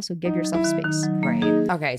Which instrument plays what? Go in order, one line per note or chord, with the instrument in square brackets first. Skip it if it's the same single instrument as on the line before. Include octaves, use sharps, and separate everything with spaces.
[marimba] F#3 [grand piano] D#4
[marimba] F#3
[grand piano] E4
[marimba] D#3
[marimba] D#3 [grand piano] D#4
[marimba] F#3
A#3
[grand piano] D#4 [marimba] G#4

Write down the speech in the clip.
So give yourself space. Right. Okay.